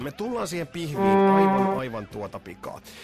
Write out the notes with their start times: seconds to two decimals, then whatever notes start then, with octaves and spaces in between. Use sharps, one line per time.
0.96 G3